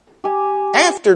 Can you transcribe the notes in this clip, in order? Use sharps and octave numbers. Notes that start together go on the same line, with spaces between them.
G4 G#5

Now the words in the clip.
after